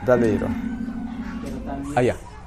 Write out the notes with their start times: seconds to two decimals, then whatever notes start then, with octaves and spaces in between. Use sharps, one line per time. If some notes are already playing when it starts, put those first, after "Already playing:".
0.16 F#3 G3 A3 A#3 C4